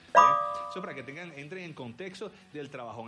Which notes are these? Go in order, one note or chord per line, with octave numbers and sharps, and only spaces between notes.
D5 F5 B5 D6 D#6